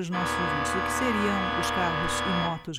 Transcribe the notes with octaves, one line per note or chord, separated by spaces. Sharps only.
D#2 A#2 B3 D5 G#6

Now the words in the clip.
os nossos ouvintes. O que seriam os carros e motos